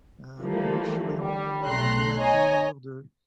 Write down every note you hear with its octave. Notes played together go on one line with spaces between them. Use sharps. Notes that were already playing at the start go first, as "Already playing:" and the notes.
E3 F3 G3 A3 A#3
G3
B1 A3 A#5 C6 F#6
C#5 D#5 G#5 A#5